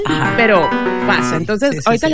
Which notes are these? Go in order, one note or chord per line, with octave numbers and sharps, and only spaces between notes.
D#3
G3
G3
G3
B5
B3
F#3
B2
B2